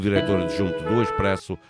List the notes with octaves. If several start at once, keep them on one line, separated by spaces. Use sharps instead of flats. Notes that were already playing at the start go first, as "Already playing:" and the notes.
C#3 F#3 D#4 E4 B4
A4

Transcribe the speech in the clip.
diretor adjunto do Expresso,